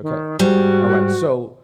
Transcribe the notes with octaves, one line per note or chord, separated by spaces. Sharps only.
D#3
G#2 G3 F#4